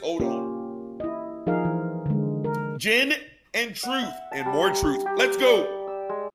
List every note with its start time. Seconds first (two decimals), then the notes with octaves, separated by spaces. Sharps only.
0.20 A#3 C#4 F4 G4
1.00 E4 D#5
1.47 F3 D#4 G#4 A#4 F5
1.65 E3
2.06 D3 G#3
2.44 A#4
3.83 F#5
4.03 E5
4.32 A5
4.46 G3
4.66 A#5
5.06 G4
5.46 D5
5.87 E6
6.09 G#3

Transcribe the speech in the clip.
Hold on. Gin and truth and more truth. Let's go.